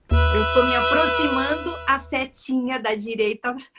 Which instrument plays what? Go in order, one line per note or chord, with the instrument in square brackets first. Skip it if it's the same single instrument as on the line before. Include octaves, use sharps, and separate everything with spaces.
[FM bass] D#2 [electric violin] B4 E5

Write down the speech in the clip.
eu estou me aproximando, a setinha da direita